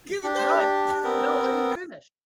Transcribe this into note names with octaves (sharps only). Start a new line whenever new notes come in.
D4 G4
B3 C4 A#4